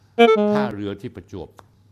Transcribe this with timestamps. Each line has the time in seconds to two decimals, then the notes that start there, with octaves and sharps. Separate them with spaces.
0.19 A#3
0.27 A4
0.36 G#3